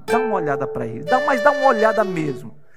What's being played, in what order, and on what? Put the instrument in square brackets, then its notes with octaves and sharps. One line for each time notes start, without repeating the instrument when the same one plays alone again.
[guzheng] A4 G5 A5
[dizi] D5
F#4